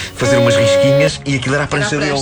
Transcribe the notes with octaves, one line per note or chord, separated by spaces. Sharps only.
C#4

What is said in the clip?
fazer umas risquinhas e aquilo era a prancha, Era a dele.